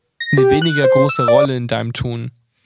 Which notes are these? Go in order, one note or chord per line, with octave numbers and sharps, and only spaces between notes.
A#6
G4
F#6
C5
E6
D5